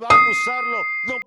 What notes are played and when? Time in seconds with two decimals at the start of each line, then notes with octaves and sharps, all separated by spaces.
0.10 D#6 C7